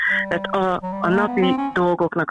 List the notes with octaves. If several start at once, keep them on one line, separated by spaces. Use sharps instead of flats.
G3
F#3
G3
G#3
A#3
B3
C4
C#4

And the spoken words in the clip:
Tehát a, a napi dolgoknak